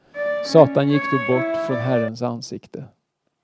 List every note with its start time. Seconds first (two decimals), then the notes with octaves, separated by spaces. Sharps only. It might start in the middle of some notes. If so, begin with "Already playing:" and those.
0.15 D5
0.48 C#4
0.92 C#5
1.34 E4
1.71 D5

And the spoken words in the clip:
Satan gick då bort från Herrens ansikte.